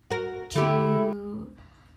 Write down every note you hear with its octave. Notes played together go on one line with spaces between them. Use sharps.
F#4 A#4
D3 A3 E4 G4